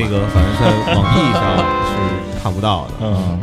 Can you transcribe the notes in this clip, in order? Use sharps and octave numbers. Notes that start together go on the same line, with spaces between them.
D3 C#4 D#4
A#5
C4 F5 C#6
D3 G#3 F4 B4 C5
G3 A#3